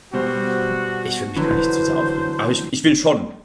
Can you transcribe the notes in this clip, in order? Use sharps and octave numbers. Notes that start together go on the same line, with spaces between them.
B2 G3 F#4 C5
D3 E3 F#3 B4 C5